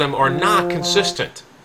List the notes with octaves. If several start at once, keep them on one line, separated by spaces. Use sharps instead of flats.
F3
F3